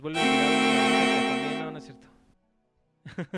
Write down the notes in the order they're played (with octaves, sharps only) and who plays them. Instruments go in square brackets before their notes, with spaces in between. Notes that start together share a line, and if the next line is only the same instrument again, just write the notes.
[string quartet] A3 C4 F#4 A#4 E5 G5